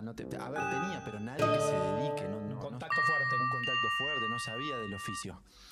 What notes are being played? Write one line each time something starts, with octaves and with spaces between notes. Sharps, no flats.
C2
F#2 G4 G#5 D#6 F#6 E7
D3 D#5
D6 A#6
F7